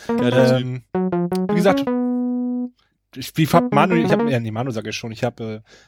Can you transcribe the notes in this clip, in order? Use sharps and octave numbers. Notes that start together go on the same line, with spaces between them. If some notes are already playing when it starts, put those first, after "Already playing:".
A#3
B3
B3
A#3
F#3
F3
F#3
G#3
C#4
B3
B3
G#3
A#3
F#3
G#3
A#3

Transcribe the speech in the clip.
Geiler Typ. Ähm, wie gesagt, ich, wie hab Manu, ich habe, ja, nee, Manu sage ich schon, ich habe äh,